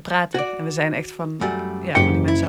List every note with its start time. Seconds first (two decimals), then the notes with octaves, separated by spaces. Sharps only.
0.35 F#4 D5
1.41 F#2 G3 A3
1.95 F#1 G#2 G4 G5 C#7
2.28 E4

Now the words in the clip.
praten. En we zijn echt van, ja, van die mensen